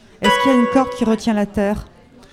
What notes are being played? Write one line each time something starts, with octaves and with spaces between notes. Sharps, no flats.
B4 C#5